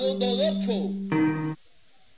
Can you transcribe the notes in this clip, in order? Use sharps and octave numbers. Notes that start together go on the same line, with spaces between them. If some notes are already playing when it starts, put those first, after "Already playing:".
Already playing: G3
D#3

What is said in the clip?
و دولت ہو،